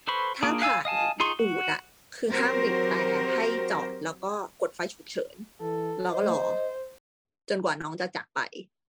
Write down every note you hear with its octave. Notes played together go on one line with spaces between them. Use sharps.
A4 B4 C5 B5 C#6
A#3 D4 F4 G#4
F5 G#5 E6
D#5 F5 G#5 A5
D#4 F4 G#4 C6 C#6
F#4
F#3 C4 F#4 G4 A#4 C5
E3 A4
C5 D#5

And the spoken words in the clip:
ถ้าผ่านอูดอะคือห้ามบีบแต่ให้จอดแล้วก็กดไฟฉุกเฉินแล้วก็รอจนกว่าน้องจะจากไป